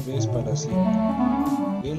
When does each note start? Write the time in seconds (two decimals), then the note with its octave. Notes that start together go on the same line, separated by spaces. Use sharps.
0.12 B2
0.17 A2
0.27 B2
0.38 C#3
0.47 D3
0.72 F#3
0.85 A3
0.99 A3
1.09 C#4
1.19 B3
1.29 C#4
1.39 D4
1.50 C#4
1.60 G3